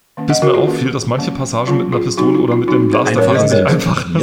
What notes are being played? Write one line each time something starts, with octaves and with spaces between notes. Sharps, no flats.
D#3 A#3 C#4
D#5 F#5
F#4 A#4
F4 G#4
D#3 A#3 C#4
F#3 A#3 C#4
F#3 A#3 C#4 F4
F4 G#4
F#3 C4 D#4 F#4
F4
F4
F#3 C4 D#4 F#4
G#4 C5
G#4 C5
F#3 A#3 C#4 A#4 C#5
C5 D#5
A#4 C#5
F#3 A#3 C#4 G#4 C5